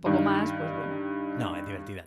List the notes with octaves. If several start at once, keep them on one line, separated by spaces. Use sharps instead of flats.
G2 D#3